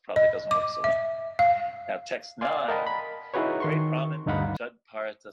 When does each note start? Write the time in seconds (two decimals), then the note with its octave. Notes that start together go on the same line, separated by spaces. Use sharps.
0.16 D#5
0.51 D6
0.84 E5
1.39 F5
2.41 D5 F5 G#5 C6
2.68 A#4 D#5 F#5 G5 A5 B5
2.87 B5
3.34 D#4 E4 F#4 G#4 B4 C#5
3.60 D#3 C6 C#6
4.26 D2 G2 D#4 F5 F#5 B5